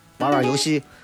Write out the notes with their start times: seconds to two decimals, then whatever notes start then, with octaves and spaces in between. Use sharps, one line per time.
0.21 D4
0.32 F#4
0.43 G#4